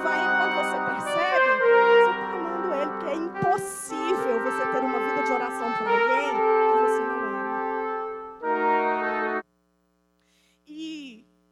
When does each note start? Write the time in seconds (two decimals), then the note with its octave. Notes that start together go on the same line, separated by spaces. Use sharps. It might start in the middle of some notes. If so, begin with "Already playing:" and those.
Already playing: G3 C4 D#4 F#4 F#5
1.03 D5
1.32 C5
1.61 G3 C4 F#4 A#4
2.18 A4
3.31 G4
3.87 C4 G4 A4
4.16 A#4
4.44 A4
4.72 A4
5.58 A4
5.87 A#4
6.15 C4 G4 A4
7.28 A4
8.42 A3 D#4 F#4 A#4
8.99 A4